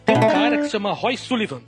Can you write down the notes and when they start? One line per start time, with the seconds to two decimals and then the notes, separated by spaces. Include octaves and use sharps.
0.08 A3
0.15 B2
0.22 A3
0.28 D#4
0.35 D4